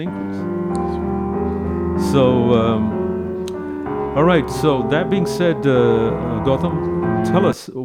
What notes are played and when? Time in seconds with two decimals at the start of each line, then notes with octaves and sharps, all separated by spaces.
0.06 G2
0.38 F3
0.70 D#2
1.01 G3
1.33 E2
1.64 F3
1.96 G2
2.28 A3
2.59 F2
2.91 F#3
3.22 F#3
3.54 D4
3.86 C#2
4.17 F#3
4.49 C3
4.80 A3
5.12 C#3
5.44 G#3
5.75 C#2
6.07 E3
6.39 F2
6.70 F3
7.02 A2
7.33 A3